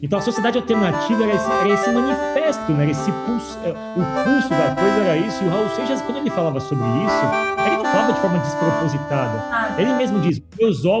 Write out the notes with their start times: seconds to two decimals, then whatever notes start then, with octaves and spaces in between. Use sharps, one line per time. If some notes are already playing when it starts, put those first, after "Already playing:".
0.15 G4 A4 A5
0.35 A4 A5
0.41 G4
0.66 G4
0.73 E4 E5
0.92 D4 E4 D5
1.11 C5
1.18 A3
1.31 C5
1.44 G4
1.50 C5
1.69 G4 E5
1.83 D5
1.94 G4 C5
2.09 D4 D5
2.21 G4
2.45 A3 A4
2.72 C4
2.97 G4
3.23 D4
3.49 A3
3.73 A3
3.99 C4 A4
4.16 D5
4.25 C4 C5
4.50 C4 E4 E5
4.76 C4 E4 E5
5.02 C4
5.27 C4
5.53 G4
5.79 D4
6.04 G4
6.29 G4
6.55 G4
6.80 A3
7.06 D4 E4 E5
7.32 G4 G5
7.57 A3 G4 G5
7.83 C4 D4 D5
8.09 E4
8.35 E4
8.60 A3
8.85 E4
9.11 E4
9.37 C4
9.62 C4
9.88 C4
10.14 G4